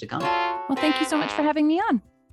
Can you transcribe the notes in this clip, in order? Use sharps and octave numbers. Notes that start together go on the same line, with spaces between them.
F4 F#4 A4 C#5
C4 F#4 B4
G#2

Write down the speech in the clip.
to come. Well, thank you so much for having me on.